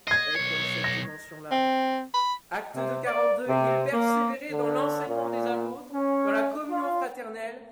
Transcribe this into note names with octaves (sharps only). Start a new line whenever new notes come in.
D#5 G#6 C7
B1 C#5
A#6
C4
B5
C3
D5
C3
A#3
D3
A#2
C#4
F4